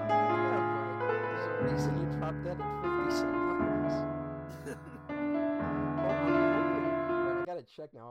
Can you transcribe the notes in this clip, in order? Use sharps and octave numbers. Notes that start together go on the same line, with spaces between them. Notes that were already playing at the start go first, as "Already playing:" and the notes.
Already playing: A2 G#3 D4 E4
G#4
F4
G#4
B4
A4
B4
C5
D2 D3 G#3 B4
G#4
F4
D4
E4
F4
E2 D3 G#3 E4
E4
D4
E4
E2 D3 G#3
E4
D4
F4
E4
F4
E4
E4
F4